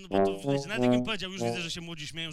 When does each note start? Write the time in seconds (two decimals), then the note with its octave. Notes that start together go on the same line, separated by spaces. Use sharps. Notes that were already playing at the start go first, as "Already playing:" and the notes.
0.13 G2
0.45 C#3
0.76 B2
1.39 A#2